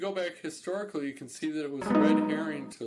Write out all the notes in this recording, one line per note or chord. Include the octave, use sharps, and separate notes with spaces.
F#3 G#3 B3 D#4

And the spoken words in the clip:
go back historically you can see that it was a red herring to